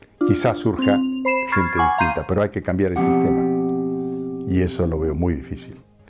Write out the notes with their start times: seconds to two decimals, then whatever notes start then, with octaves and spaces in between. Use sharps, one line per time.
0.21 D4 F4
0.79 C4 F7
1.25 C5 B5 C7 E7
1.52 B5 C#6 F6 G#6 A6 C7
1.77 F#5 G#5 C#6 D6 G#6
1.98 F5 A#5 C6 G6 C7 D#7
2.96 B2 F3 C4 G4 F#5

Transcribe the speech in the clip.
quizás surja gente distinta, pero hay que cambiar el sistema. Y eso lo veo muy difícil.